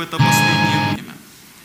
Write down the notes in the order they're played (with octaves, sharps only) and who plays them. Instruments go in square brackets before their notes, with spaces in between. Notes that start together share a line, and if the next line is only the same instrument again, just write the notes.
[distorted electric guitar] G#2 D3 [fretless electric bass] B2 D#3 F3 [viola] G#5 [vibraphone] A#5